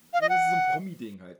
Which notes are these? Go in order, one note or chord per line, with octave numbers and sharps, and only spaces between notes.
F5
D#5
F#5